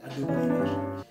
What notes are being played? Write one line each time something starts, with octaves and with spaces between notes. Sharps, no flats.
E3
C#4
B3
D4
G2 C#4